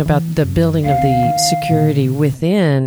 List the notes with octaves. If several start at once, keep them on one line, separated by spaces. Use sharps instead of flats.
E3
F#2
D2 G3 C4 F5
D#3
A#2 D3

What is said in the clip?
about the building of the security within